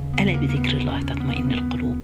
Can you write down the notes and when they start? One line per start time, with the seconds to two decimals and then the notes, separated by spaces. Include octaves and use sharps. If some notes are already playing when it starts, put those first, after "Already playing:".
Already playing: D#2 C#3
0.13 B3
0.34 A#3
0.49 A#3
0.56 B3
0.89 C#4
1.20 B3
1.29 A#3
1.36 B3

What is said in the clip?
ألا بذكر الله تطمئن القلوب.